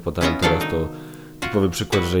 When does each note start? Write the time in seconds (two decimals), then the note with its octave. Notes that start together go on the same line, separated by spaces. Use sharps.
0.21 B3 C#4 E4 F4 D#5 E5
0.42 D#3 F#3 D4 A4 D5 F5
0.61 D#4
1.42 F4 F#4
1.92 G3 E4 F#4 B4